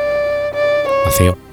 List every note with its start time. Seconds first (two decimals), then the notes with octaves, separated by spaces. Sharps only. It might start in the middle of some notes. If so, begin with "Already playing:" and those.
Already playing: D5
0.54 D5
0.88 C#5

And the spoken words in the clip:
Maceo